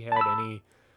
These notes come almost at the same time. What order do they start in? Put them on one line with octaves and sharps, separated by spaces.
A5 B5 E6